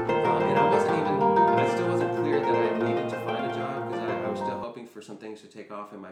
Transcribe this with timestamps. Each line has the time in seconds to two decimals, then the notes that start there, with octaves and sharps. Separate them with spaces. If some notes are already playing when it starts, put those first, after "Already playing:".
Already playing: A#2 C4 A4
0.09 D#3 C5
0.25 G2 A#4
0.40 G3 C5
0.56 A#3 C5
0.72 D#3 A4
0.88 G2 G4
1.05 G3
1.21 A#3
1.36 F3 D#4
1.47 F4
1.53 A#2 C5
1.68 C4 D5
1.84 A#2
2.00 F3 C5
2.17 A#2
2.32 C4 A4
2.43 A#4
2.48 A#2
2.54 C5
2.64 A3 D#5
2.75 D#5
2.81 A#2
2.86 F5
2.96 C4 D#5
3.12 A#2 C5
3.28 A3 G5
3.39 F5
3.44 A#2
3.49 G5
3.60 C4 F5
3.77 A#2
3.92 F3 D5
4.08 G2 C5
4.24 C4
4.41 D#4